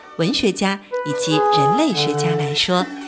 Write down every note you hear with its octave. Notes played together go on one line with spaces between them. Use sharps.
B4
G#4
D3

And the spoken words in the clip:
文学家以及人类学家来说，